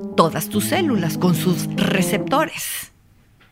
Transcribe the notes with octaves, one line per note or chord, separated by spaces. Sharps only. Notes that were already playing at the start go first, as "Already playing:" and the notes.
Already playing: G3 G#3 G4
G#3
G#3
A2
G#3
D#3
B3
D#3
G#3
C4
F3
E3